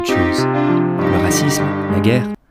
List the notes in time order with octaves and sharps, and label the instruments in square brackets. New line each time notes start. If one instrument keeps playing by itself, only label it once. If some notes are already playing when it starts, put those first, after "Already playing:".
Already playing: [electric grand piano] F4
[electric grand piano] C4 [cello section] D#4 G4
[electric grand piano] C3
[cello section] D4 F4
[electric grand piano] F3
[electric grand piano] G2 [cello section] D#4 G4
[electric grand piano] D3
G2
G#3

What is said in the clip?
de choses. Le racisme, la guerre,